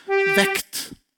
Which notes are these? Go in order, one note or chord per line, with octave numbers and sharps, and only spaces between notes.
G4